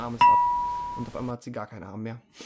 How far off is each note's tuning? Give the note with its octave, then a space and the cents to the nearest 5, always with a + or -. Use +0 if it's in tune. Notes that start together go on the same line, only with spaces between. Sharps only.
B5 -30